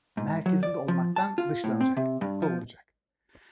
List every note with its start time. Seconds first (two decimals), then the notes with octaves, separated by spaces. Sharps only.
0.17 G#2
0.46 F#3
0.63 D5
0.88 F3
1.16 A5
1.38 F4
1.64 A2
1.81 C4
1.97 C3
2.21 G2
2.42 F3